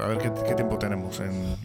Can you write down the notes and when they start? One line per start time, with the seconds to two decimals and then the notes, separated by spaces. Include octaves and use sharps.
0.15 A2 B4
0.36 C#5
0.47 F#3 A3
0.58 E5
0.79 A2 E5
1.10 F#3 A3